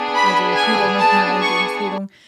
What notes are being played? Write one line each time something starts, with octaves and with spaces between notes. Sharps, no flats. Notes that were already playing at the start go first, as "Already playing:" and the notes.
Already playing: B3 D4 G#4
B5
G#5
A5
C#6